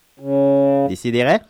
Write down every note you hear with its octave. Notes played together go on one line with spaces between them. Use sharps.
C#3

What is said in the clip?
Décidérez?